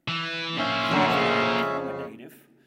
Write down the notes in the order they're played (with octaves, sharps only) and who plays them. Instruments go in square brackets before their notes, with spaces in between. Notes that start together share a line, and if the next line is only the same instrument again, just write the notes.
[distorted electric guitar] E3
[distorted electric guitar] A#3 C5 [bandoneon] C#4 E5
[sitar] F#2 D3
F2 C#3